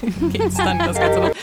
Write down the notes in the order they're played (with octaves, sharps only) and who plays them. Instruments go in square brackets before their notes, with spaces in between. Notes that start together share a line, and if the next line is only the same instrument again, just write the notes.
[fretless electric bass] F#1 F#3
[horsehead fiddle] G#5 [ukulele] A5
[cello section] G4 [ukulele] A4 D#5 F5 [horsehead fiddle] A#4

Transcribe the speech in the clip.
geht's dann das Ganze los.